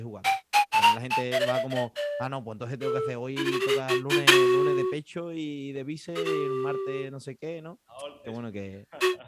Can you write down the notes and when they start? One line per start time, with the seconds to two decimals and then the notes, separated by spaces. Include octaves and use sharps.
0.25 G5
0.54 G#5
0.72 A5
0.82 A#5
1.11 A5
1.32 E5
1.40 D5
1.47 D#5
1.53 E5
1.71 E5
1.75 D#5
1.96 D5
2.82 A4
3.37 E4
3.45 F4
3.52 F#4
3.60 G4
3.68 G#4
3.89 F#4
4.10 F4
4.28 F4
4.32 F#4
6.16 G#4
6.25 G4
9.01 F#4